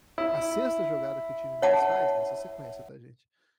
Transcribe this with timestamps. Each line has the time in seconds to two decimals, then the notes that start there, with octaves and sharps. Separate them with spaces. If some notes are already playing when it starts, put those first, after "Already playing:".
0.18 E4
1.62 C#5 F#5 A5